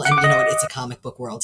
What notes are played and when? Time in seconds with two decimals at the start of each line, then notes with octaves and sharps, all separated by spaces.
0.05 F#5
0.12 D6
0.18 F#5
0.24 D#5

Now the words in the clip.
And you know what? It's a comic book world.